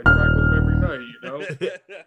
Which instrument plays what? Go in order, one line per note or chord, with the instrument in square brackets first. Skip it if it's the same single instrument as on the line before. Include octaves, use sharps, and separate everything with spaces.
[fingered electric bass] D#1 [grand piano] F6